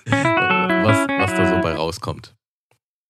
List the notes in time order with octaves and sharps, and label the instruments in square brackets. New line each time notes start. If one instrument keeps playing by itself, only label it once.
[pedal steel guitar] C#4
E4
F#4
F#3 A4
E4
C#4 E4
C#4
F#4
F#3 E4